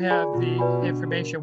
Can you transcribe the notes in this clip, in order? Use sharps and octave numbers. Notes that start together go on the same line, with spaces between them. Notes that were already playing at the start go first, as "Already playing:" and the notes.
Already playing: F4
G#4 D5 G#5 B5
B2 F4
B4 D5 G#5 B5
D4
F#4 A#4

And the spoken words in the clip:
have the information